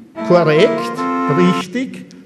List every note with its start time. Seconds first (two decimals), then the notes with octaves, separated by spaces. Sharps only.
0.16 A3 E4
0.36 F4
0.56 A#3 E4
0.76 F4
0.97 C4 F4 A4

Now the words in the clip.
korrekt, richtig